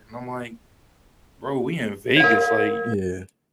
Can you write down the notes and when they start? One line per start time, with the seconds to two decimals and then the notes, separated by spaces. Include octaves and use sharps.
2.16 D5
2.20 F5
2.24 A#4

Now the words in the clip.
And I'm like, bro, we in Vegas. Like, yeah,